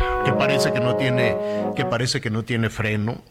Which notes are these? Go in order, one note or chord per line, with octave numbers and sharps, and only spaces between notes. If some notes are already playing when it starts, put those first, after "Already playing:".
Already playing: F#4 B4
G#2
F#3 G#3
F#3
G#2
G#2
F#3
F#3
G#2
G#2
F#3 B3
G#3
F#3 B3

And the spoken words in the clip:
que parece que no tiene, que parece que no tiene freno